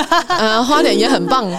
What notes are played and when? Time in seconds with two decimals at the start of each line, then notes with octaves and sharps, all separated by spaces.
0.74 C#4 D#4 F4 G4 A#4 C#5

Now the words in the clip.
呃，花莲也很棒，